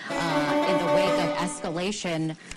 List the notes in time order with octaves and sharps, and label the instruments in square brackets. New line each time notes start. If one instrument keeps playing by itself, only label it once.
[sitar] C#4 E4
D4 F#4
D4 F#4
E4
D4 F#4
D4 F#4
B3 D4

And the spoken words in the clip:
uh, in the wake of escalation